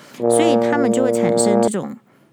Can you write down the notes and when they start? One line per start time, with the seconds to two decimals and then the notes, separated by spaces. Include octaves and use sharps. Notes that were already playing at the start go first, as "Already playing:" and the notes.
0.20 A#2
0.75 A#2